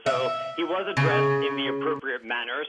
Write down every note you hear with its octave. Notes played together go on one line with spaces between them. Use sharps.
E5
C#3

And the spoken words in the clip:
So he was addressed in the appropriate manner.